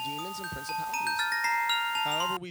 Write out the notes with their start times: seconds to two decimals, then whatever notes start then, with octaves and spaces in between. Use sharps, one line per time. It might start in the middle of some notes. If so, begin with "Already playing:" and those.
Already playing: A5 F7
0.19 D#6
0.44 G6
0.69 A5
0.93 A#5 D#7
1.07 G6
1.19 F6 A6
1.32 A#6
1.44 A#5 C7
1.69 F6 F7
1.95 A5 F7
2.12 F7
2.20 C6